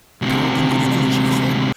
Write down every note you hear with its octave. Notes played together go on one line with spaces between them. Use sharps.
D2 C3